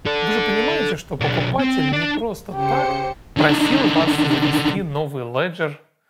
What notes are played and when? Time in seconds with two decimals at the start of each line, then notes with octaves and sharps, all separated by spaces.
0.06 A4 D5
1.21 B1 D4
1.59 C4
1.92 D4
2.54 C#3 G4 C5 C#7
3.37 D3 D#3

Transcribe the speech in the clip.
вы же понимаете, что покупатель не просто так просил вас завести новый леджер,